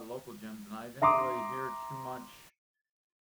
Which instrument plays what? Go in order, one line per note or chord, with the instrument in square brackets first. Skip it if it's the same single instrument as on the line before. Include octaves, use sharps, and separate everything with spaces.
[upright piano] E5 A#5 C6 D6 D#6